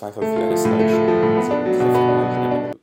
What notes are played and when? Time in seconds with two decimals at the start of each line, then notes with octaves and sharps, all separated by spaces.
0.22 A3
0.36 F4
0.50 F3
0.65 A2
0.79 A3
0.93 F4
1.08 F3
1.23 A2
1.37 B3
1.51 D4
1.66 F#3
1.80 B2
1.94 B3
2.09 D4
2.23 F#3
2.37 B2
2.51 D4